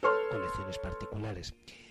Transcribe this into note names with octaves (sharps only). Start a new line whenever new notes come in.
A4 B4 C#5 C6 F6